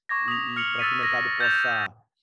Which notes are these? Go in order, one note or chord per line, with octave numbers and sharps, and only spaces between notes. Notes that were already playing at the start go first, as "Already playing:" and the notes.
C#6 D6 G#6 A#6
D#6 B6 F7
F6 C#7 F7 F#7
E6 A6 B6 D#7
G#6 A#6
G6 A6 E7 F7